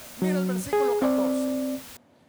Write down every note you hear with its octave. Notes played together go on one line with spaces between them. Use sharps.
F#3
G#4
C4 D5